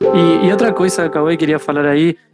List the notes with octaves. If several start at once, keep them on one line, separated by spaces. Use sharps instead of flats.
G4 A4 C5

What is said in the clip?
E, e outra coisa que eu queria falar aí,